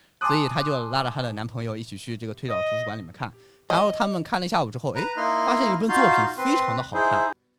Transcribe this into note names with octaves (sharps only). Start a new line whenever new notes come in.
G#5 A5 C6 D6 D#6 F#6
D#5
D#5
B4 A#5
A#3 D#4 E4 D#5 C6 F6
D#4 F4 F#4 F5 C6 G6
C4 B4 C6
D#4 E4 G#4 C5